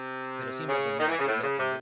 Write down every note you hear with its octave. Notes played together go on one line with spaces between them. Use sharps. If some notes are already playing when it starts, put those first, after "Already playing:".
Already playing: C3
C#3
D#3
E3
C#3
A2
C#3
C3